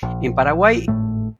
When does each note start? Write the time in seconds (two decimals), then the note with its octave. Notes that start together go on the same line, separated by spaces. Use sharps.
0.03 A#1
0.88 G#1 A2 A3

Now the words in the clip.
en Paraguay,